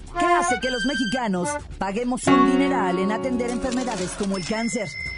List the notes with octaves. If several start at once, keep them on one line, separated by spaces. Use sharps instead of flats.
F4
F#5
G6
D4
F#3 C#4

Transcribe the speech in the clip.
que hace que los mexicanos paguemos un dineral en atender enfermedades como el cáncer.